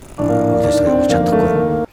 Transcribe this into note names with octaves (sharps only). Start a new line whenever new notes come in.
A#1 A2 D4
A#3
D4
D#2 D#3 D4
C4
G1 F2 D#3 A#3
A3
D#2 D#3 A#3